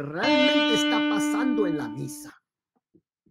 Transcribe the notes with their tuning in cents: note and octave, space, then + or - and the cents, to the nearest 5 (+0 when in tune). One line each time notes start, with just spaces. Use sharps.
D4 +25